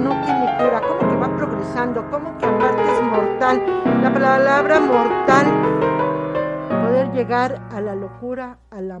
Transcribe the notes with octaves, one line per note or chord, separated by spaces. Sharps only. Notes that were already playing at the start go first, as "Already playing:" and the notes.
Already playing: F#2 C#3 E3 A3
G5 A5
A5
F#5 G#5
F5 G5
D#5
C5 D5
B4 C#5
F2 C3 D#3 G#3 A#4 C5
B2 G#3 A4 B4
A4 B4
G#4 A#4
B4
G#4 A#4
G4 A4
G#4
G4
F#4
C3 E3 G3 A#3
G4
F#4 G#4
G#4 A#4
F#4 G#4
C3 D#3 G3 F#4 G#4
G#4 A#4
A4 B4
A#4 C5
B4 C#5
C5 D5
A#2 F#3 C#5 D#5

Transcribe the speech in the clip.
no tiene cura, como que va progresando, como que aparte es mortal. La palabra mortal, poder llegar a la locura, a la